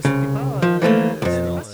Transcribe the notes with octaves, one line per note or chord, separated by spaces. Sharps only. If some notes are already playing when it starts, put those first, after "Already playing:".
C2 C#3
F3
E3 F3 A3 A#3
B1 F2